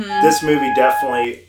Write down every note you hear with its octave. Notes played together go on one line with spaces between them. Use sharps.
G#5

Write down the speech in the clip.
this movie definitely,